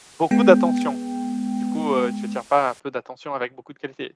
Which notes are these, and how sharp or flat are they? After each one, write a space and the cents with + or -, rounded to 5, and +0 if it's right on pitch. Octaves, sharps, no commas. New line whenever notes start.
G#3 +10 B3 +0 G5 +0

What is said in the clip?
beaucoup d'attention. Du coup, euh, tu n'attires pas un peu d'attention avec beaucoup de qualité.